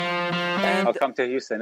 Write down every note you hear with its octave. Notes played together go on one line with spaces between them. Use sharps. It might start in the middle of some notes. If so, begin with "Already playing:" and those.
Already playing: F3
F3
G3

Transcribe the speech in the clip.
And I'll come to Houston.